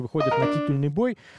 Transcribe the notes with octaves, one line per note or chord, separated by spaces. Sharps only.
D#5
A#4
D4